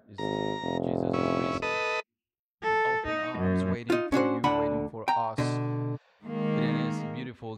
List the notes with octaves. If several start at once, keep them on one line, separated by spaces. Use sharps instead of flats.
G#1 A#5
F1
C#4 E4
A4 B4 D#5
A4
D#4
F#2
D#4 F4
C#4 D4 F#4 C5
D2 D3 D4 F#5 B5
G5 A#5
B2 D3
D#3 G#3 A#3